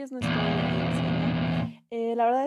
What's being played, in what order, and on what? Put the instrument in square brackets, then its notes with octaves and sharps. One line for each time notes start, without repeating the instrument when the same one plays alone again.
[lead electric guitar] E2 A#2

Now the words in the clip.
es nuestro día y así, ¿no? Eh, la verdad